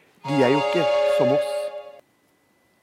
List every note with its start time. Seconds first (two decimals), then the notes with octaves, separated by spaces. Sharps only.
0.24 G#4 C#5 F5 A#5
0.59 D5